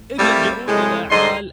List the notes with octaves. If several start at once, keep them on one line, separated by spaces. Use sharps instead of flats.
G3 A3 A#3 C4 E4
A2 C3 G#3
G#2 D3 D#5 C6